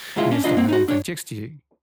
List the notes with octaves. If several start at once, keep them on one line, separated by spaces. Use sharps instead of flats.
D2 A2 G#3 E4 F4
C#4 D4
C2 C3 D4 F4 D#5
A#3 C4
D#4 F#4
D4 C#5